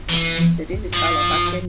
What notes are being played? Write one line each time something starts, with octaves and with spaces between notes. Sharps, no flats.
E3
F3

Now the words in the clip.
jadi kalau pasien